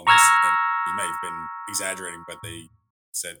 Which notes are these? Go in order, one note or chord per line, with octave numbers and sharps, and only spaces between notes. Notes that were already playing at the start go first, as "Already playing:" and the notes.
A#5 C#6 E6 F6 G#6 A#6